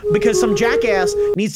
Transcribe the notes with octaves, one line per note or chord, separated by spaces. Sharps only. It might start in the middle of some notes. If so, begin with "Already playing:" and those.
G#4
G#4
F#4
G#4
A#4
G#4
G#4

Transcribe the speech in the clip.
because some jackass needs